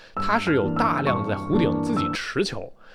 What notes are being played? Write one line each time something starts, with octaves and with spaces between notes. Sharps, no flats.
G2 E6
F6
E3 A#3 D4
E6
G2 C#6
E3 A#3 D4
E6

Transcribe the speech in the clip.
他是有大量在弧顶自己持球。